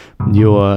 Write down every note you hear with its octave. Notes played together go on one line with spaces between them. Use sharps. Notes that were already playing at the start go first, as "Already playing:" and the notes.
G2 C3
A#2